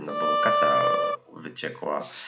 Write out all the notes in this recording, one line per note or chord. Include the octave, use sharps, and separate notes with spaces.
D5